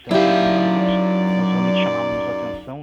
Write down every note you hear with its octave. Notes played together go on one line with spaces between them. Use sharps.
F#2 F#3 D#4 E4 G4 D5 F5